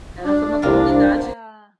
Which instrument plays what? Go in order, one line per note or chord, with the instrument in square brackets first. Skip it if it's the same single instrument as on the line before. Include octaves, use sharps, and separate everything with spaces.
[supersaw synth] D4
[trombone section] C2 [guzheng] C4 F4 A#4